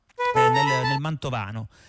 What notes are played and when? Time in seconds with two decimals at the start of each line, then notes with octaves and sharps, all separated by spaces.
0.19 B4
0.35 A4
0.54 A#5
0.67 B5
0.84 A5